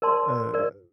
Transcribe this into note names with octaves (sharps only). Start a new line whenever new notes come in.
A#4 D5 A5 C6
A#4 D5